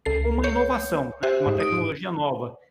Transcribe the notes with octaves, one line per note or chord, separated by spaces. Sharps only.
C#2 A4 C7
C#5 G6
G4 C5 E5 F#6
G#2 D#4
D#6 D7